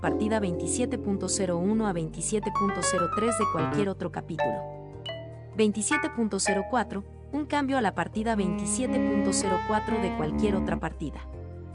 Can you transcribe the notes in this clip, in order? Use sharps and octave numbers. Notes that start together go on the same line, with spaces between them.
C#4 D4 E4 F#4 G#4 C5
A5
C#6
G4
C#5
E6
D#6
E5
C#6
C3
D3
D5 F#5 A5
E5 F#7
A5 D6 F#6 A6 C#7 D#7
D#5 E5 G#5 A6 D7
G#3
G#3 C#4
A4
A#3
D2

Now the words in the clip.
partida 27.01 a 27.03 de cualquier otro capítulo. 27.04, un cambio a la partida 27.04 de cualquier otra partida.